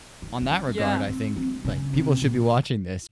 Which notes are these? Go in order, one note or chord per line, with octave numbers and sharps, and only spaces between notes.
D#4
D#4
C#4
C4
C4
C4
C3
C#3
C3
A#2